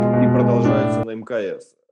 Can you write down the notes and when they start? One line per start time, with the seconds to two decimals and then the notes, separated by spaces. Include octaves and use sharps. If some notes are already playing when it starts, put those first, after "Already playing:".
Already playing: B2 G#3 F4
0.13 B2
0.39 G#3
0.64 A2 D4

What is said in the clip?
и продолжаются на МКС.